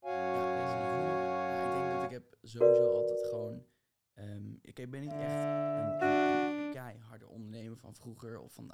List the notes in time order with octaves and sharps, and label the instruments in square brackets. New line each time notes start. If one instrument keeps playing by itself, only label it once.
[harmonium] F#2 F#4 C#5 F5 G#5
[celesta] F#4 A#4 B4 D5
[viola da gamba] D3 [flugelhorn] E5
[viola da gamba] D4 [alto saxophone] F#4